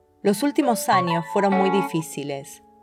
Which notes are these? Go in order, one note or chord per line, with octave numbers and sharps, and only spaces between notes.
D5
C3 C#5 C#6
A5 B5
C#4 A4 C#5 F#5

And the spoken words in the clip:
Los últimos años fueron muy difíciles